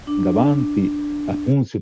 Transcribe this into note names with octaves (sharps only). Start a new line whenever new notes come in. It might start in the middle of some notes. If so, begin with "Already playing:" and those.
D4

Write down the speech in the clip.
davanti a Ponzio